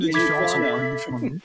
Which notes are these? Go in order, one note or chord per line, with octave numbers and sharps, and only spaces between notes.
A4 E5 B5 D6 G#6 B6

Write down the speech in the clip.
des différences entre les différentes